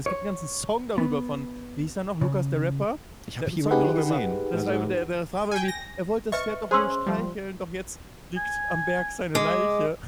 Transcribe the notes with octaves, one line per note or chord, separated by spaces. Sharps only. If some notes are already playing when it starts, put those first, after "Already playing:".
C#5
B3
C#3
D#4 G4 G#4 B4 F#5
G5 G#5
A#6
B4 D#5 E5 C#6
C#4 G#4 C5 C6 E6
F3 G3
G#5
G#3 D6